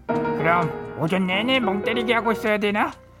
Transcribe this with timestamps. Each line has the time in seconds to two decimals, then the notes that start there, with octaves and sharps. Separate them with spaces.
0.09 E1 E2 D#3 A#3 E4 A#4
0.25 A#4
0.39 G#4
0.55 A#4
0.71 G#4
1.33 G#2 E3 G#3
1.63 F#4
1.73 G#4
1.84 B4
1.94 F#4
2.25 A#4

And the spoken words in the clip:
그럼 오전 내내 멍 때리게 하고 있어야 되나?